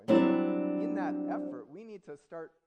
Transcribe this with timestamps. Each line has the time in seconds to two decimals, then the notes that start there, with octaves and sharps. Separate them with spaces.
0.08 F#3 G3 C4 D4 E4